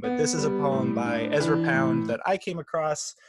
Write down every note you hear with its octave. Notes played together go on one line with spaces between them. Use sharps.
B3
G3
A2
D4
E3
A2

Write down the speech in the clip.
But this is a poem by Ezra Pound that I came across